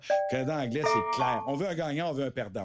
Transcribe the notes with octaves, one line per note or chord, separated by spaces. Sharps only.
D5 G5
A4 E5 A#5 D6
G#5 A5 C#6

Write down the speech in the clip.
Au Canada anglais, c'est clair. On veut un gagnant, on veut un perdant.